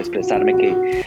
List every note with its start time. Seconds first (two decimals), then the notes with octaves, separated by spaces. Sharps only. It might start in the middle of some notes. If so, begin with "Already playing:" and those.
Already playing: F4
0.18 F#4
0.35 F#4
0.53 F#4
0.70 F#4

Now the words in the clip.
expresarme que